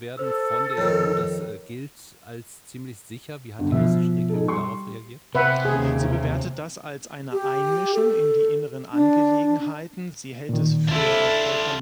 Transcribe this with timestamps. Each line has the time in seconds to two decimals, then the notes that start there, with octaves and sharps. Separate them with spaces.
0.17 A4 C5 E6
0.77 F2 D#3 C#5
3.59 G1 D3
3.72 B2 F3 E5
4.29 D#4 G#4 A4
4.48 G3 C6 C#6
5.35 C3 B4 E5 F#5
5.65 D#2 C#3 G#4
7.32 G4
7.95 A4
8.93 D4
10.49 A#2 D#3
10.88 C#2 D4 E4 F4 A4